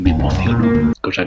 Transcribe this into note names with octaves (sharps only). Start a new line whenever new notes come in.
D#2
C2
F#2
A#2
A#3
D2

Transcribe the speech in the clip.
me emocionó cosa